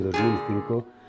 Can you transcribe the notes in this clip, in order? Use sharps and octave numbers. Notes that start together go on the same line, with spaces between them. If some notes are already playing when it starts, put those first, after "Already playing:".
A#2 D3 G#4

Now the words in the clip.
2005,